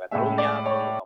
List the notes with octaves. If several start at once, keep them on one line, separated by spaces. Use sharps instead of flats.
A2 G#3 E5
D5
C#5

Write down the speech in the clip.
Catalunya, tot el que